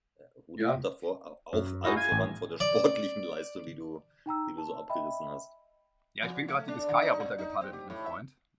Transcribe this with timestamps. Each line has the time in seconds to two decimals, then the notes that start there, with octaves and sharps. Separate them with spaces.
1.53 F#2
1.85 D#4 E4 F#4 G#4
1.96 F5 G#5
2.12 A1
2.60 D5
4.26 D#4 G5 A#5 E6
4.58 A5
4.90 D#5 E5 G5 B5
6.23 F3
6.48 A3
6.68 D4
6.89 D#3
7.02 D#4
7.20 B2
7.38 D#4
7.61 C4
7.73 G4
7.90 A2
8.06 E5